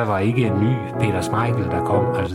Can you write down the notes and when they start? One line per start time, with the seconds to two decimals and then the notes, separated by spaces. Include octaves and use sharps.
0.20 E4
0.32 F#4
0.43 B2 F#3 C#4 E4 G#4
0.93 B2 F#3 C#4 E4 G#4
1.18 E4 G#4
1.43 B2 F#3 C#4 E4 G#4
1.68 E4 G#4
1.93 B2 F#3 C#4 F#4 B4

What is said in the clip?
var ikke en ny Peter Smeichel, der kom. Altså